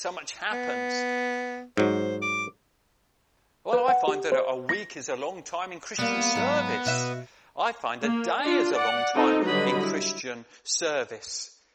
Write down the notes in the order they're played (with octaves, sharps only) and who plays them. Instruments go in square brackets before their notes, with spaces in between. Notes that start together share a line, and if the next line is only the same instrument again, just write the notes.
[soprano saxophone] B3
[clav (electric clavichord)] G#2 F#3 [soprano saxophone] C5
[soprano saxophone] D6
[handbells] B4
F#5
G4
C5
A#6
[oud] G3 A#3 [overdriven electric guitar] B3
[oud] G#2 F#3
B2 F#4 E5
[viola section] A#3
D4 F4
D5 F#5
C4 D#4 F4 A4 C5
D3 F#3 G3 B4 D#5 B5
E4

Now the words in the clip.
So much happens. Well, I find that a week is a long time in Christian service. I find a day is a long time in Christian service.